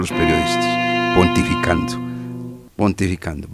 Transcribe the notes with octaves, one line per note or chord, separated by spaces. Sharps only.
B2 F3 F4